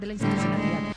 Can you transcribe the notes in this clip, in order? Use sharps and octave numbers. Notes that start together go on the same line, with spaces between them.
A2 D3 G3
A2 G#3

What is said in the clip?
de la institucionalidad.